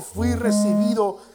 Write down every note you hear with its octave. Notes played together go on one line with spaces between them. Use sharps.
F2
G#3